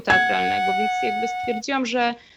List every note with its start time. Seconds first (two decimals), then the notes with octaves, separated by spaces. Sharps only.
0.10 F#5 G#6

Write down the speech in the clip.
teatralnego, więc jakby stwierdziłam, że